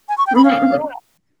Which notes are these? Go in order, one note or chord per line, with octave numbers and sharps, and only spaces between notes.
G#5
C#6
G5
B5
F5